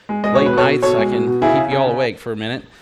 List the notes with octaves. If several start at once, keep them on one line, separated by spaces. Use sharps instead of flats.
G#3
G#3 D#5
B2 C#5
B4
B2 A4 C#5
B2
B2 A4 C#5
G#3
B2
B2
C#3 E4 G#4
C#3
C#3
C#3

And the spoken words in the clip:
late nights, I can keep you all awake for a minute.